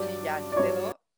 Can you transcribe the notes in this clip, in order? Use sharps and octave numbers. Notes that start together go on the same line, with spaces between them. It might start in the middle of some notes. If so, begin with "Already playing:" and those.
Already playing: G2 F#3 D5
D5
G2 F#3 C#5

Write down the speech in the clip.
sí, ya, ni pedo,